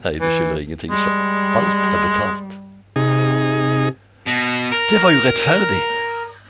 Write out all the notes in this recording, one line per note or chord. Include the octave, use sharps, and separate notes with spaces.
E3
G3 G#3
C3 D#4 G#4
B2
A#4